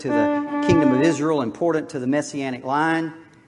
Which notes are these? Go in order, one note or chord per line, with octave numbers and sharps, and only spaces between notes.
D4
D4